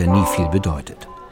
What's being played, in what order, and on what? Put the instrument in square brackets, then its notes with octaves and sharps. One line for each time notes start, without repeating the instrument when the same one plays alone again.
[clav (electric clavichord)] C4
D4
B4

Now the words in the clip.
er nie viel bedeutet.